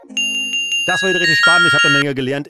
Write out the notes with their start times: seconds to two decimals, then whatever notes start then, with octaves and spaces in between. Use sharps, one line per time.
0.17 F7
0.35 F7
0.53 F7
0.72 F7
0.89 G#6
1.07 G#6
1.24 A#6
1.43 F6
1.60 F6
1.79 F7